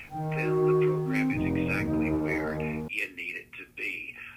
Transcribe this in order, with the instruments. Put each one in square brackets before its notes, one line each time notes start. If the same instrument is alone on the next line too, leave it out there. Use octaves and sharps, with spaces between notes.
[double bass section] D#3 [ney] G5
[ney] F#4
C4
[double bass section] F1 [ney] D#4
[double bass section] D#2